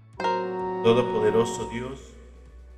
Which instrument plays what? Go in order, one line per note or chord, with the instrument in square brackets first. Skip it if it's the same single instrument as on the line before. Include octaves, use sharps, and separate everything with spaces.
[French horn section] A#2 C4 F#4 [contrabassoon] F#3 [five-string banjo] A#4 C5 [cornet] A#5